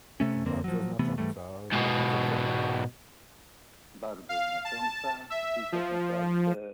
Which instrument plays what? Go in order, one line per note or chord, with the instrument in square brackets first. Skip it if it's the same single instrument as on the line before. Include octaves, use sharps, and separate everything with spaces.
[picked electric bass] C3 A3 C#4
F2 D3 A#3 C4
F3 F#3
C3 E3 A3 B3
G#2 E3 G3 A3
[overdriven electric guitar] G#2 B2
[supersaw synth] F5
A5
E5
F3